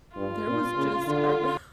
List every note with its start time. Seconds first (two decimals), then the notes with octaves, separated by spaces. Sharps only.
0.16 G2 F4
0.47 A#2
0.77 C#3
1.07 D3